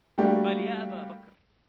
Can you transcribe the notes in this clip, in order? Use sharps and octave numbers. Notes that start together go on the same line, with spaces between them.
G3 A3 A#3 D4 F#4 G4